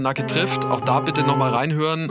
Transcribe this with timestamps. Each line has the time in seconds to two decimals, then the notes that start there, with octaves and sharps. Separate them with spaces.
0.18 C3 A3
0.29 G#3
0.40 C4
0.51 G#4
0.82 C3 G#4 A4
0.93 G#4
1.04 G#4
1.14 C3 A4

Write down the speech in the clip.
Nacke trifft. Auch da bitte nochmal reinhören